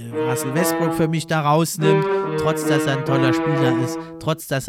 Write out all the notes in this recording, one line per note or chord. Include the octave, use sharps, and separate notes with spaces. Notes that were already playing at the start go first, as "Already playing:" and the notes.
D#3
E3
G3
D#3
D#3
E3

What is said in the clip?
Russell Westbrook für mich da rausnimmt, trotz dass er ein toller Spieler ist, trotz dass